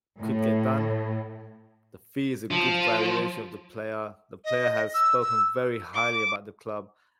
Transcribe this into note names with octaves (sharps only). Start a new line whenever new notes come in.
A2
F3
D#5
E6
E6
D6